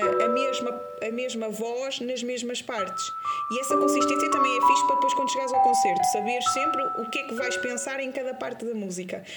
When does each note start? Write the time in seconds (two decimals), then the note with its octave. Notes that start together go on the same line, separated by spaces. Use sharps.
0.02 F#4 B4 D5 E6
2.78 E6
3.25 D6
3.70 D4 G4 D5 D6
4.01 E6
4.32 C#6
4.62 B5
5.54 G5
6.00 F#5
6.46 E6
7.38 F#4 C#5 F#6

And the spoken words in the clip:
a, mesma, a mesma voz nas mesmas partes. E essa consistência também é fixe para depois, quando chegares ao concerto, saberes sempre o que é que vais pensar em cada parte da música.